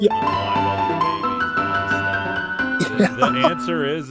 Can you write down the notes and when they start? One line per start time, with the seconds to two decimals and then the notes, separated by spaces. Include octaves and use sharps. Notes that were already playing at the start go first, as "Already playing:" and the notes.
Already playing: A3
0.10 A5
0.22 G2
0.27 C6
0.33 B5
0.55 G2 A5
0.78 A5
0.89 E3
1.01 C6
1.23 B3 E6
1.40 F#6
1.57 G2 E6
1.75 F#6
1.91 G2 F#6
2.13 G6
2.25 F#3
2.36 F#6
2.59 C4 F#6
2.93 B2
3.27 B2 E6